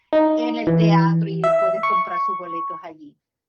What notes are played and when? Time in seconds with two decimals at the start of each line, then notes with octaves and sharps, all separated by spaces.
0.13 D#4
0.67 E3
1.44 E5
1.83 C#6